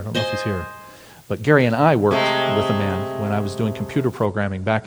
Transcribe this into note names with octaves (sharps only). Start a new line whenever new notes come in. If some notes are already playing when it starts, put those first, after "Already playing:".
C5 D#5 G#5 C6
C3 G#3 A3